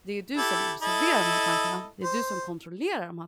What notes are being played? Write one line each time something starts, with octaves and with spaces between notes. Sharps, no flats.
E4 G4 A4
E4 A4 D#5
C5